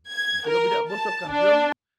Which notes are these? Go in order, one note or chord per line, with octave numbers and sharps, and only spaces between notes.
G#6
A#4
A5
D4